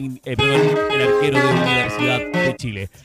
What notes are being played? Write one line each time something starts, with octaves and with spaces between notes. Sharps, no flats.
G#4
D3
D#4
G#4
C4
C#4
E2
B3
G#2
D4
F3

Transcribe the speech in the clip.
perdón, el arquero de Universidad de Chile.